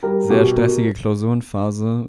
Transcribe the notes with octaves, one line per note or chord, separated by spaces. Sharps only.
G3 A#4
B2 G4
B2 A#4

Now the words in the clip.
sehr stressige Klausurenphase.